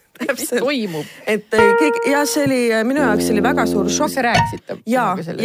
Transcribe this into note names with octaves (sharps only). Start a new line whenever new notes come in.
A#4
F2
F#5 A5 A#5